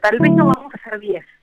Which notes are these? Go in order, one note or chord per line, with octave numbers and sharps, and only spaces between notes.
D3 F#3 A3 E4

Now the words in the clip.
Tal vez no vamos a hacer 10,